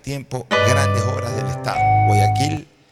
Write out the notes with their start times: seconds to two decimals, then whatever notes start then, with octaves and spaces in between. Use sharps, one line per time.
0.51 G2 B4 D5 D#5
1.25 C3
1.74 G#1 F#5